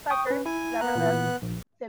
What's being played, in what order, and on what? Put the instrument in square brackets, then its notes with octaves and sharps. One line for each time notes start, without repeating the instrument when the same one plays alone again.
[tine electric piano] G5 C#6 D#6
C#4 B4
[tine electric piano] E4 [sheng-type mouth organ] G#5
[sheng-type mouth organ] B3 F#6 [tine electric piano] A#5
[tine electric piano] A#2 E3
A#1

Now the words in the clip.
Packers, la verdad, se